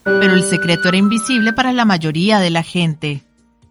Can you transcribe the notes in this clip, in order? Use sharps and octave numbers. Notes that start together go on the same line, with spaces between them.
G3 F#6
F#6
F#6
E6
E6
G6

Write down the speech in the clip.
pero el secreto era invisible para la mayoría de la gente.